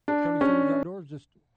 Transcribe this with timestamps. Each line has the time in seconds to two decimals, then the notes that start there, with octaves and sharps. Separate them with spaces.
0.08 D4
0.41 C#4